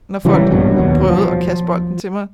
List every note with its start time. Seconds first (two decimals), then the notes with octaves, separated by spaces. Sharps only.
0.25 C#3 E3 F#3 G3
0.50 A#1 G2 B2 F#3
0.76 D#2 B2 F#3
1.10 F3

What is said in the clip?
når folk prøvede at kaste bolden til mig.